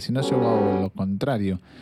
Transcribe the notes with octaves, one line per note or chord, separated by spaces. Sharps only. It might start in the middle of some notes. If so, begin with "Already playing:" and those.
G3 B3 C#4 F#4 G4 A4